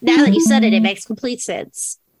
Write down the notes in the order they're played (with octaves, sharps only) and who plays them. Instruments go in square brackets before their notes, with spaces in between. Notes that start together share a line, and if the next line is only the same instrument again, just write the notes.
[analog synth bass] E4
D4
G3
E4
A3